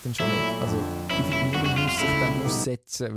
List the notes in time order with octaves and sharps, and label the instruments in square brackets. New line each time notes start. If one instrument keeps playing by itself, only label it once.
[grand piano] A#2 F#3 A3 [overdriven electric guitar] E4
[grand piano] F2 D3 F3
[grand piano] G1 F2 C#3 F#3 B3 [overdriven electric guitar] E4
[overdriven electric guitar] E4
[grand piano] G1 F2 D3 G3 C4 [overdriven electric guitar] F#4
[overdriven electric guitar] F#4
F4
F4
[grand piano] C#2 C#3 F3 A3 D4 [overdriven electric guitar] E4
[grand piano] B2 G3 B3 D#4 G4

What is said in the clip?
dann schon nicht. Also, ich finde, niemand muss sich dem aussetzen,